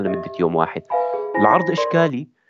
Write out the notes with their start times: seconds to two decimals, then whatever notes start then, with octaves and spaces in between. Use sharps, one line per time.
0.07 G4 D#5 E5
0.90 B4 E5 F5 G#5 B5
1.14 G#4
1.34 E4 C5 G#5 B5 A#6
1.77 A#4 D5 C6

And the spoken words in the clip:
لمدة يوم واحد. العرض إشكالي.